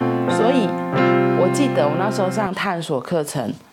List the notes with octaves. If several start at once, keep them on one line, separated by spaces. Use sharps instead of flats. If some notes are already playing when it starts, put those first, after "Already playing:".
Already playing: B2 A3 C4 F4
F3 C4 F4
C3 G3 C4 F4